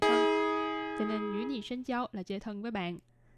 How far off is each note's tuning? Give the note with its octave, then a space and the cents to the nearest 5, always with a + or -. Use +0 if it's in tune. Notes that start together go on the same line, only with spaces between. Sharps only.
E4 -45 G#4 +0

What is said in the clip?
thân Cho nên 与你深交 là chơi thân với bạn.